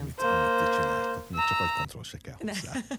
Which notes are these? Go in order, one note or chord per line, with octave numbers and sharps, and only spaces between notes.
A#3 C5
A#5 E6